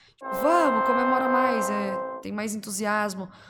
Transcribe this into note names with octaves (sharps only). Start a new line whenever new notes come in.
A1 C4 C5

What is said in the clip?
tipo, vamos, comemora mais, é, tem mais entusiasmo,